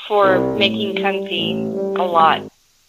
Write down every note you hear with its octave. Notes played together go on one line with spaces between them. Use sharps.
C2
A2
G3
A1
G3
G#1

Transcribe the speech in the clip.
for making confit a lot,